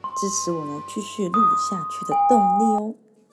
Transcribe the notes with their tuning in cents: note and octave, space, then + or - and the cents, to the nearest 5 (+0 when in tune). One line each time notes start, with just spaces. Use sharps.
C6 +20
D#6 +0
G#5 -45